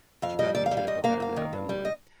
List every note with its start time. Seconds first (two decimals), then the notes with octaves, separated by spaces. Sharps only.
0.22 F2 F5
0.39 G3 D#5
0.55 D#2 D5
0.66 F5
0.71 G3
0.77 F5
0.87 D#2 D#5
1.04 A#3 F5
1.20 D2 F5
1.36 D#3
1.53 G2
1.69 G3
1.85 D#5